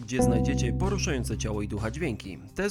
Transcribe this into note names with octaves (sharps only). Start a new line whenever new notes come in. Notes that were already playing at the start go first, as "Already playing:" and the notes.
C2 B3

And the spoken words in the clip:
gdzie znajdziecie poruszające ciało i ducha dźwięki. Te